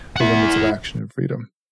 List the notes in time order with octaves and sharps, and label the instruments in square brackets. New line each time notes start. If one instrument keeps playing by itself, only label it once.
[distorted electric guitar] E4 F#5